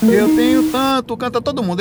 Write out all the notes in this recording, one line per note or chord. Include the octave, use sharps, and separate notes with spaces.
A3
A#4
F#4
A#3
D#4